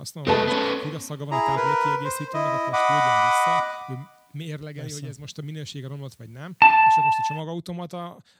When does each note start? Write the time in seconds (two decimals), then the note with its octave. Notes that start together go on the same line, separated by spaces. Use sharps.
0.27 G#3 A3 A4 B4 A5
0.47 B3 C#4
1.31 E4 G#4 A#5
1.56 A#4 B4
2.05 C5
2.34 E4 D#5
2.73 D#5 F#5 B5 D6
6.62 A5